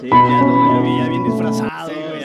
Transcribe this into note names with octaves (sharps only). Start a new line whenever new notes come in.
B2 B5
C#4
B2
B2
A3